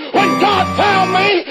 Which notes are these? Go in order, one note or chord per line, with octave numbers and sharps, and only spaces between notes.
C3 E3 G3 D6
F#2 D#3 G3 D6
A#2 F3 A#3 D#4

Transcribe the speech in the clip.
When God found me,